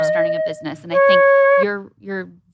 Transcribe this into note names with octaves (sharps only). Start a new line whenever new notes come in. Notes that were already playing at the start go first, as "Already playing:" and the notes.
Already playing: D#5
C#5